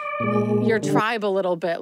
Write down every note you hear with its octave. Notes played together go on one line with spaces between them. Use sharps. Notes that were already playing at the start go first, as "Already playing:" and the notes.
Already playing: D5
A#2 G#3
D3 G3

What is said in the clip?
your tribe a little bit.